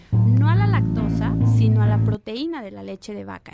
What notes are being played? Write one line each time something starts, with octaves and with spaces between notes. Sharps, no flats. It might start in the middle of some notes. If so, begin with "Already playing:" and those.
A2 F#3
A1
A1 A#3
A2 B3
A1 A#3